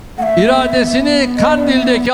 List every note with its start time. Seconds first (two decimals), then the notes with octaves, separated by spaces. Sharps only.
0.18 A3 E5 F#5
0.48 B3
0.77 B3
1.37 D#5
1.56 D5
1.76 E5